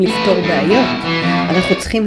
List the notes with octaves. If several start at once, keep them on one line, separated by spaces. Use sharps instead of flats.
A3 B4
G2
B2 E4
E3
F2
C#5 D5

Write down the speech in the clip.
לפתור בעיות. אנחנו צריכים